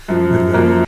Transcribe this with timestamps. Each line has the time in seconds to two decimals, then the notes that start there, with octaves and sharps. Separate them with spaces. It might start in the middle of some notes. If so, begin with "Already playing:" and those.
0.08 F#2 F3
0.54 F#2 F3 A#3